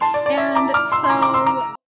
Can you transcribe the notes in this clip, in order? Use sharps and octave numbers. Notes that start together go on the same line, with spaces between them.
A5 C6
D5
D5
E5
A#5 D6
D6 F6
C6 E6
C6
A#5 D6
A#5 D6
C6 E6
A#5 D6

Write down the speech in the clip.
and so